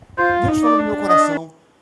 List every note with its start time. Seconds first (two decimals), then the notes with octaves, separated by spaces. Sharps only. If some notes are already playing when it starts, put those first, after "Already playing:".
0.18 F4 C5
0.48 D#4
0.64 D5
0.78 D4
1.09 D#5